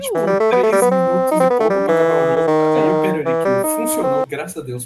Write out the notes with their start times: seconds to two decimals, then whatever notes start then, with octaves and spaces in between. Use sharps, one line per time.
0.14 E3
0.27 G3
0.40 A3
0.52 B3
0.63 A3
0.72 G3
0.82 B3
0.91 C4
1.31 D#4
1.40 C4
1.50 B3
1.60 A3
1.70 G3
1.88 E3
2.36 E3
2.47 D#3
3.25 E3
3.45 G3
3.64 D#4
4.03 C4